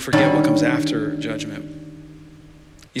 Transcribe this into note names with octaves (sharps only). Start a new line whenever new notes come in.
D3 D#3 G3 C#4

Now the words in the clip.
forget what comes after judgment. You